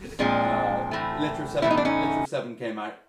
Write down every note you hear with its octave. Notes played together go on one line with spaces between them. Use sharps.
A#2 F3 G#3 C4 D4
A2 E3 A3
A2 E3 A3 E4
D#4
D4
C#4 D#4